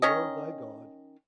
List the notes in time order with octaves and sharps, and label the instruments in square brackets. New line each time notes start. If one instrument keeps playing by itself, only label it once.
[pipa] D#3 C#4 D#5